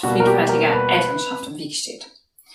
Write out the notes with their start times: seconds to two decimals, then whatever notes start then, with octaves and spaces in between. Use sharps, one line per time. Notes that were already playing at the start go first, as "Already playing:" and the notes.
0.03 B2 G3 A#3 F#4
0.20 A#4
0.27 G4
0.49 A#4
0.73 B4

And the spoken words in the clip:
friedfertiger Elternschaft im Weg steht.